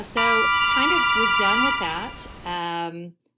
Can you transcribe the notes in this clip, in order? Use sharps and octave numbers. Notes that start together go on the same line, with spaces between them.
B5 D6 F6